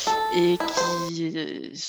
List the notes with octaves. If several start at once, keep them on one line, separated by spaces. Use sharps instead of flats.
A4
E4
C5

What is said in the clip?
et qui, euh,